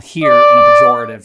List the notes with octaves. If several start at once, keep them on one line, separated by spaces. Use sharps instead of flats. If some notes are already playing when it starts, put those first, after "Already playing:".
D5